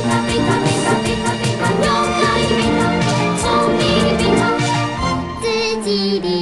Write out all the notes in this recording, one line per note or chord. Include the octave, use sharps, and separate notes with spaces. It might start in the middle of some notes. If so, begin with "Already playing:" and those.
A#2
D3
C3
D#3
G3
A3
F3
G3
A3
A3
A#3
A3
A#3
A3
F3
A3
A3
G3
A3